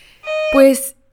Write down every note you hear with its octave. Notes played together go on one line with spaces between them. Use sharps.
D#5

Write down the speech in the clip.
Pues